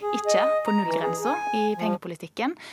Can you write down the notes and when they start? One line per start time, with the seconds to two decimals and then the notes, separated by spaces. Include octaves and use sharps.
0.02 G#4
0.27 D#5
0.67 A#5
0.85 E3
1.02 G#4
1.24 G#5
1.77 F3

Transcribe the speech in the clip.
ikke på nullgrensa i pengepolitikken.